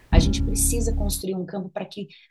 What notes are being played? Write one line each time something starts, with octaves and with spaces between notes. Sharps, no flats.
D1 C#4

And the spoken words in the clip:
A gente precisa construir um campo para que